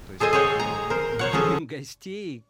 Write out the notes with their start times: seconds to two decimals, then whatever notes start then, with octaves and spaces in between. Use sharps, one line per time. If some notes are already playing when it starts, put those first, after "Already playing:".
0.20 G#4 A4 C5 D#5 G#5
0.33 G#4 C5 C#5 F#5 G5
0.60 A#5
0.90 A#4 C5
1.19 C5 C#5 F#5
1.33 F3 C#4 G#4 A4